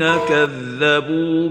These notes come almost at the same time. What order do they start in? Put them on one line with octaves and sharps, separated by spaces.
B5 A#4 E5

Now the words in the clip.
كذبوا